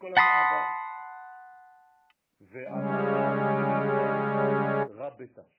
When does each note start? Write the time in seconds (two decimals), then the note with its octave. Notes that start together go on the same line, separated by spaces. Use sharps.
0.17 F#5 A5 B5 C6 D#6
2.68 C#3 G3 G#3 C#4